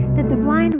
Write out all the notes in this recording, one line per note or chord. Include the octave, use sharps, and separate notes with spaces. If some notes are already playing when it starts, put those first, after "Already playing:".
Already playing: C2 B2
A3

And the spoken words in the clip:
that the blind